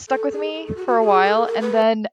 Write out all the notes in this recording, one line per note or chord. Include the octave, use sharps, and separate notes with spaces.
A4
G#4
A4
A4
F#4
F#4
G#4
A4
A#4
B4